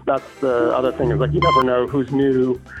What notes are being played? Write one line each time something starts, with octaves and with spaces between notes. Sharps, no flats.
E4
D2 D3
C6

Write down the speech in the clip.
That's the other thing is like you never know who's new,